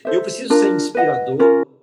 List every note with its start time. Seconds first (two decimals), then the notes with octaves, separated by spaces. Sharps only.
0.05 A4 C5 E5
0.50 D4 F4 A#4
0.95 B4 D#5 F#5
1.39 C#4 F4 A#4